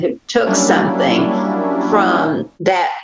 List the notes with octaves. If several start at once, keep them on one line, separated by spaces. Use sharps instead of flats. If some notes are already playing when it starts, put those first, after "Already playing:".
F#3 G3 A#3 C#4 D4 E4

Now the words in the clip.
who took something from that